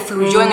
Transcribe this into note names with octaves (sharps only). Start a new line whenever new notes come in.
G3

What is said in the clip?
fluyó en